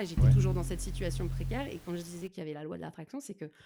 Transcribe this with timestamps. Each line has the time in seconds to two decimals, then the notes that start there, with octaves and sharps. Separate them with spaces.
0.17 F1 C3